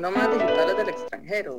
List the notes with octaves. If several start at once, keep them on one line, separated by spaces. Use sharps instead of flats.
B3
A4
D4
E5
B4